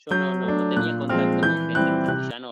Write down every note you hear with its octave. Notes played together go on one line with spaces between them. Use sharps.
F#3 G6
A3 D4
A#2 F#6
F3 G#3 C4 F6
E3 G6
G3 C4 E4 F#6
C3 F#6